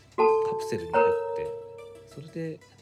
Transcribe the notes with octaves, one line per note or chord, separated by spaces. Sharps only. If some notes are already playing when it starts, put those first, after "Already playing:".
F#4 A4 A5
A#4 B4 C#5 A#5